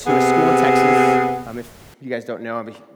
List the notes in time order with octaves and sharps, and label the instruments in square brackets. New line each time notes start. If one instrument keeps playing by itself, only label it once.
[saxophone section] C3 B3 G#4